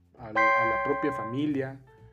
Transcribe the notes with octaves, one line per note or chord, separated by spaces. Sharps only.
C#5 G5 C6 G6 B6 C7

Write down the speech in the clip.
a, la propia familia,